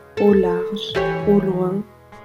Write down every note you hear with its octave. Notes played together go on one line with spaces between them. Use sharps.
A4
E3 G4 C#5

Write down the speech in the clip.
au large, au loin,